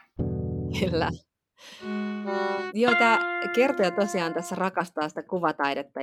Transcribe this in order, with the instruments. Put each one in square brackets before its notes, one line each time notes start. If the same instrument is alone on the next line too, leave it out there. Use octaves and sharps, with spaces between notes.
[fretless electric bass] E2 G2 B2 D3
[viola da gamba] G#3 F#4
[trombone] G3 [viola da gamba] F#4
[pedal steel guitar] F4 F5